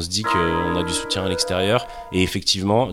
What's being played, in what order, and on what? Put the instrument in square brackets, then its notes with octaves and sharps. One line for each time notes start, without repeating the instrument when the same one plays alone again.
[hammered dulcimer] E4 A#4 D#5 [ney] C6
[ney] D4
B4
F5